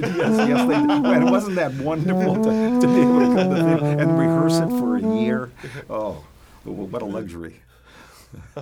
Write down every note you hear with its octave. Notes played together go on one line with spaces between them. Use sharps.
A3
B3
D4
B3
F#3
A3
B3
F#3
E3
D3
E3
B3
A3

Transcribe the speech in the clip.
Yes, yes, they did. And it wasn't that wonderful to, to be able to come to the thing and rehearse it for a year. Oh, what a luxury!